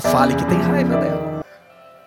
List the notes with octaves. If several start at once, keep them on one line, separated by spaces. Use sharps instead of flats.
E2 D5 E5
C#3
E2
F3
E2
C#3
D#3 D5 E5
D#3